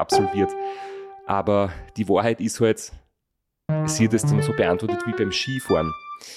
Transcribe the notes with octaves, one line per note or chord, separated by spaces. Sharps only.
G4 G5
D#3
A2
D3
A4
F4
F#4
A6
D6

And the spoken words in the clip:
absolviert. Aber die Wahrheit ist halt, sie hat es dann so beantwortet wie beim Skifahren.